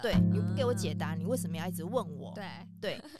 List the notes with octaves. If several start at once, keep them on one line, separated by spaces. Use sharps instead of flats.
G#2 F3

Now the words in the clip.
对，你不给我解答，嗯、你为什么要一直问我？对对。